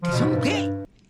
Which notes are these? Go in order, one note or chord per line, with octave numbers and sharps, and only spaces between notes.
F3
B2
G#2
G2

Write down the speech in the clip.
¿Que son qué?